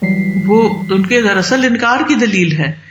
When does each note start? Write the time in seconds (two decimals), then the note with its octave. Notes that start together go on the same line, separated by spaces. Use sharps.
0.02 E3 F#3 G3 B6 C7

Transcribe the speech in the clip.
وہ ان کے دراصل انکار کی دلیل ہے۔